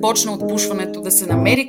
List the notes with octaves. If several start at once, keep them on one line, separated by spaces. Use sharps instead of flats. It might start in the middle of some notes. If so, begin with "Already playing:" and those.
Already playing: E3 G#3 C#4 G#4
G#3 D#4 G#4
A2 E3 A3 C4 E4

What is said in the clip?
почне отпушването, да се намери